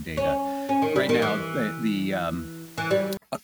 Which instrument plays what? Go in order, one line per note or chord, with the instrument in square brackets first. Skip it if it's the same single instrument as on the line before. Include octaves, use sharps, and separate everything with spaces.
[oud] C#4
C#4
D#3
G3
D#3
E3
E3
G3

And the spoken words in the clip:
data, right now the the um, a